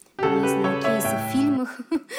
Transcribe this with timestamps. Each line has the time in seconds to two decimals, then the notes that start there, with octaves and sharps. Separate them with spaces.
0.19 G4
0.23 C#3 F#4 A4
0.43 G4 B4
0.64 G3 A4 C#5
0.84 C#5 E5
1.04 A2 E5 G5